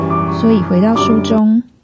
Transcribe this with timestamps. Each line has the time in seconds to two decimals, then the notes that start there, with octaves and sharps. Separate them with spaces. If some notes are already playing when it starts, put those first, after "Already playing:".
Already playing: F#2 E3 G3 G5 C#6
0.10 D6
0.27 C#6
0.95 F#2 D3 G3 D6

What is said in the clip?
所以回到书中，